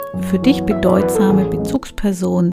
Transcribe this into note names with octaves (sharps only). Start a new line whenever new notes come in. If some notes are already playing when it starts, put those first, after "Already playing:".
Already playing: C#5
F#2
E3 B3 F#4
F#2 E5
D5
E3 B3 F#4 B4
A4
A1 G#4
G#3 C#4